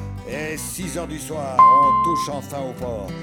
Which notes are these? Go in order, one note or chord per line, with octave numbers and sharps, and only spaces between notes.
C6